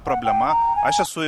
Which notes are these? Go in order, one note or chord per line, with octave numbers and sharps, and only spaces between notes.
F#5
G5
A#5
G#5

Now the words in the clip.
problema, aš esu